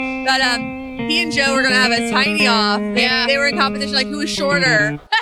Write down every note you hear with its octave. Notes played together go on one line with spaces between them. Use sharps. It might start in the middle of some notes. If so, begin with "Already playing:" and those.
Already playing: C4
C4
A#3
A#3
C4
G#3
A#3
A#3
G#3
G#3
G#3
A#3
A#3
G#3
G3
F3
D#3
D3